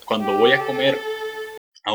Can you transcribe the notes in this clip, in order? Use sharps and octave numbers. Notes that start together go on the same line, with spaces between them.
G4
A4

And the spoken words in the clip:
cuando voy a comer a